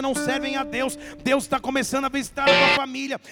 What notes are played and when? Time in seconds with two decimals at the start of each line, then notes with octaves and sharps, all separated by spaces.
0.15 D4
2.47 F3 D4 G4 C#5